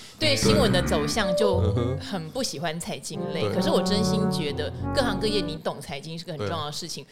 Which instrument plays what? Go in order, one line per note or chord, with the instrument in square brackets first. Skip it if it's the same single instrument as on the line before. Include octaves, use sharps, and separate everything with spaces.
[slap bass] A2
C2
C2
D2
[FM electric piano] D5
B4
F#2
C4
[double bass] F3 G3
[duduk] F#3 [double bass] G3
[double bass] F#2 D3
F2 B2
[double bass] F#1 F#2 [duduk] C#4
[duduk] D4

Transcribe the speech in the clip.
对新闻的走向就很不喜欢财经类，可是我真心觉得各行各业你懂财经是个很重要的事情。